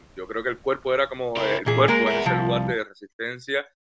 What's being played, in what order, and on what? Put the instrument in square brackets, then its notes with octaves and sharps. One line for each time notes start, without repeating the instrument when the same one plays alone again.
[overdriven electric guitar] E4 A#4
[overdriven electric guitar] A#2 [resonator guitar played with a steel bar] E3 G#4
[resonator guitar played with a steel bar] G#3 A#4 [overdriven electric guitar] A#3
[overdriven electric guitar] B3 E5
[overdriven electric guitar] C2 [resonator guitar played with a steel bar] F3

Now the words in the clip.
yo creo que el cuerpo era como, el cuerpo es ese lugar de resistencia,